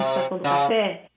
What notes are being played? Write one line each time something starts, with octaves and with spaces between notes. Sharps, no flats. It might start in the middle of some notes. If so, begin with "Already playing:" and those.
Already playing: C3
C#3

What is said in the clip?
indicação do café?